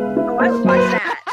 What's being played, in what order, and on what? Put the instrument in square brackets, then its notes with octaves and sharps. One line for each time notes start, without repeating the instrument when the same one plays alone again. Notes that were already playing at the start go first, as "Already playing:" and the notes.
Already playing: [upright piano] G#3 B3 [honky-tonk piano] B4 E5 F5
[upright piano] E4
[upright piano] A#3 [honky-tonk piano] C5
[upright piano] F#3 [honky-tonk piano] C5
[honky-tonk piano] B4